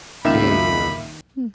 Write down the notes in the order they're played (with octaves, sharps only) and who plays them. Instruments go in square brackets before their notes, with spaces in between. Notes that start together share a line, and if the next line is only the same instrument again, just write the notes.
[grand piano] C#2 F4 [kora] D#3 [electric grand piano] A#3 E5 E7 [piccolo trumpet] B5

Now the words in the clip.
eh, uh -huh.